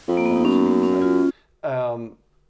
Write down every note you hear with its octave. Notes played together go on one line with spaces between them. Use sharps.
F2
A#3
B3
D#4
F#2 C#4
C#4
F4